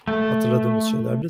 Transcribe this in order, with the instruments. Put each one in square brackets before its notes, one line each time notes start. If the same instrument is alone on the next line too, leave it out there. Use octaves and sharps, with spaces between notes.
[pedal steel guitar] A3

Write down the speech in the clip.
hatırladığımız şeylerdi.